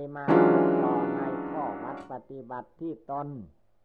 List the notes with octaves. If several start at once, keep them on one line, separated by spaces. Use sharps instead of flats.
E3 F#3 G#3 C#4 D4 F4